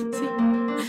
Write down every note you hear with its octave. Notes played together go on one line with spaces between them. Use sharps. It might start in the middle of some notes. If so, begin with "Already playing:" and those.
Already playing: A#3
C4
C4
A#3
C4
D4